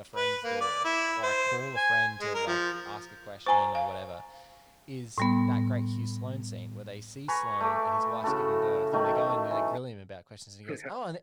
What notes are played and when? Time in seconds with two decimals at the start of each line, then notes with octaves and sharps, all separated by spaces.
0.16 B4
0.44 A#3
0.61 D5
0.85 E4
1.23 C5
1.77 G#5
2.21 G#3
2.34 A#4
2.47 F3
3.46 C5 G#5 A#5 C#6
3.75 F5
5.18 A2 G3 B3
7.28 B4 G#5 A#5 C#6
7.60 A3 D6
8.24 A2 C#3 F#4 A4
8.93 D#3 F#3 A3
9.51 E3